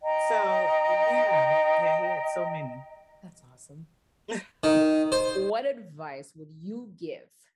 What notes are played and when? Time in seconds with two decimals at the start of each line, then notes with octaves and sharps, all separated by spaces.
0.02 D#5 G5 A#5
4.64 D#3
5.12 C5